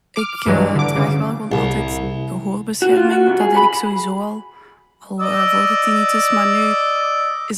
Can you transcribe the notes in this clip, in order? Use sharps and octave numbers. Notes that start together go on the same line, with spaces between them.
D6 F6
G2 E3 F#3
D3 D6
C#3
C2
F#4
F4
F#4
C2
G#4
B5
D5 D#5 E6